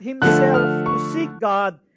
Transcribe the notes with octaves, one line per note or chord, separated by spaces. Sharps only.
D3 F3 A3 F#6
F6
C#6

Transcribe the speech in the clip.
himself to seek God